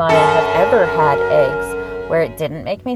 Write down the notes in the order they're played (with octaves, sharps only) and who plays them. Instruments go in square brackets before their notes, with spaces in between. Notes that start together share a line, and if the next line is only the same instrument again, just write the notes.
[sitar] F#2 A4 [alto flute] A#4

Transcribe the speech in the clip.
I have ever had eggs where it didn't make me